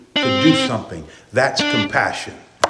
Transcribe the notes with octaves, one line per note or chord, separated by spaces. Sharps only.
D4
C4
D4